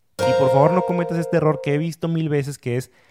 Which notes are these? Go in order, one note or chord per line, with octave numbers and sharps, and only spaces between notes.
A#4 C5 F5 G#5 A#5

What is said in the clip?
Y por favor no cometas este error que he visto mil veces, que es,